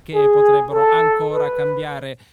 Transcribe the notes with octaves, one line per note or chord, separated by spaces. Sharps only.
G#4
A4
B4